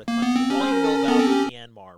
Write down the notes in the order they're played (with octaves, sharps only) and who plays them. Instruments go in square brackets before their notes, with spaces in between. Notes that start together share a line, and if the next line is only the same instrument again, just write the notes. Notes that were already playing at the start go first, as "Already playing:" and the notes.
[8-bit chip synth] A#3
B3
C4
[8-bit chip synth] C#4 [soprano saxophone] G4
[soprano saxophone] C5
A#4
A4
A#4
[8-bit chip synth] B3 [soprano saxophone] A4
[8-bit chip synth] C4
[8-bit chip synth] C#4 [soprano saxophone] G4